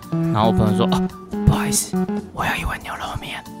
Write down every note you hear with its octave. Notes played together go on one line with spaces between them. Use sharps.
E3
F#3
G#3
F#3
G#3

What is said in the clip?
然后我朋友说：“啊，不好意思。”我要一碗牛肉面。